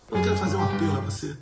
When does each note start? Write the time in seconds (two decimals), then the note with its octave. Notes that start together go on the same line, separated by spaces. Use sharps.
0.15 F#2 G#4
0.44 G2
0.58 G4
0.73 G2